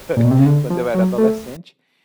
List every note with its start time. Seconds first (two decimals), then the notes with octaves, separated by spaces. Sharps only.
0.17 A#2
0.24 B2
0.31 C3
0.39 C#3
0.46 D3
0.70 F3
0.94 F#3
1.18 A3